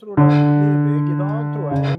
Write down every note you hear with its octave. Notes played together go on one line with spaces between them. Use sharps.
D3
C#3